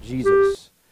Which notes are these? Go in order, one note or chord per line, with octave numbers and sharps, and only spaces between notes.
G4